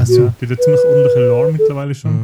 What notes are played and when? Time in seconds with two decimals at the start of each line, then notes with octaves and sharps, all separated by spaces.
0.09 F#4
0.59 B4
1.59 A4